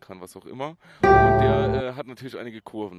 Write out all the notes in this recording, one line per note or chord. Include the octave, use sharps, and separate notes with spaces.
C#2 A2 G4